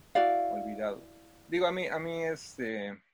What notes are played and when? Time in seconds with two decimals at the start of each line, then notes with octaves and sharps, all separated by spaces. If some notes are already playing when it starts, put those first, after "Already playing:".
0.15 E4 F#4 D5 F5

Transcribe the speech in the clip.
olvidado. Digo, a mí, a mí este